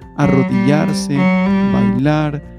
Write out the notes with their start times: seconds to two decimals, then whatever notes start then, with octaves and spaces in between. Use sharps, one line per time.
0.20 F#3
0.52 G3
1.16 F#3
1.46 G3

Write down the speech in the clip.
arrodillarse, bailar,